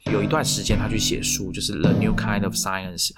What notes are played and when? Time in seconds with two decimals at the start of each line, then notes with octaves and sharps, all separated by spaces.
0.06 G1 F#2 C3
0.70 B1 D3
1.84 A2 F3 G3 A3